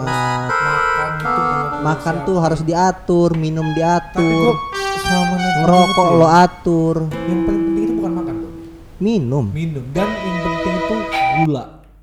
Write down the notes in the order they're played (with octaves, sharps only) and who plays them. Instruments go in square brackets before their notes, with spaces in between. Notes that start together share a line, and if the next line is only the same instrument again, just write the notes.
[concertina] G#5 A#5 B5 D#6 F#6
A4 A#4 C5 B5 F#6
A#3 B3 A4 F5
D4
[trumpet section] G#5
C#6
G4
G5
F#5
C#6
[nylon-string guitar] E3 C4
[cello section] E4 B4 D#5
[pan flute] G5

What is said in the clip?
harus makan itu bener lu makan siapin. tuh harus diatur minum Tapi diatur. kok selama ngerokok ya, lo atur. Yang paling penting itu bukan makan tuh. Minum. Minum. Dan yang penting itu gula.